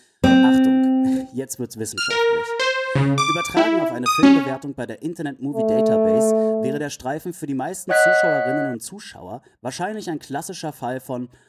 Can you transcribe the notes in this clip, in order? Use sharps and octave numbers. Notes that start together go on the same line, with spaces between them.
C4
F6
A#4
C5
C#3
D6
E4
D#6
C#4
A3
C#5 D#5 F#5 F#6 G#6 B6